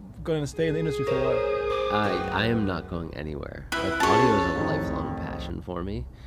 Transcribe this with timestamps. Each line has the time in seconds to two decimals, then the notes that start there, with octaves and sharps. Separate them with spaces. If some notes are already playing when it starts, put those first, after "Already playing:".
0.56 G#4 D#6
1.07 A#4 C5 C#5
1.70 C5 D6
2.04 F#2 F#4 B4 G5
3.72 E4 B4 E6 F#6
4.00 C#4 F4 G#4 C#5 A5
4.55 A1 F2 D#3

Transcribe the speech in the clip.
going to stay in the industry for a while. I I am not going anywhere. Like audio is a lifelong passion for me.